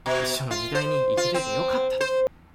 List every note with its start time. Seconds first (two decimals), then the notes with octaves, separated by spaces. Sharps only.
0.06 B2
0.51 F4
0.75 C5
1.17 F4
1.34 C4
2.01 C5